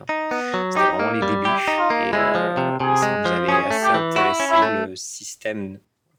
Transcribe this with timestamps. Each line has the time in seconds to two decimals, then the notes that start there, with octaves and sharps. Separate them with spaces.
0.09 D#4
0.31 B3
0.54 F#3
0.76 D#4 G4
0.99 A#3
1.22 G3
1.44 E4 G4
1.68 D#4
1.78 F4
1.90 A#3
2.12 G#3 E4
2.35 F3
2.57 C3
2.80 C3 G#4
3.03 G#3
3.25 F3
3.48 C#4 G#4
3.71 A3
3.82 G4
3.94 E3
4.16 E4 F#4
4.40 C#4
4.50 E4
4.62 A3